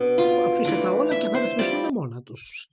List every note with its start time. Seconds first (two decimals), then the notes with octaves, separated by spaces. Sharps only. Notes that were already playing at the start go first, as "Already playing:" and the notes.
Already playing: B2 B3 D4
0.18 F4
0.65 E3 A3 D4
1.11 E5
1.35 C5
1.58 G3 C4 F4 D5